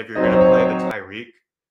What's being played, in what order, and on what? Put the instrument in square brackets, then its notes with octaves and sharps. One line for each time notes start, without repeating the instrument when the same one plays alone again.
[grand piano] F#3 C4 D#4 [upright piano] D#5
[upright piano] C#5
C5
C#5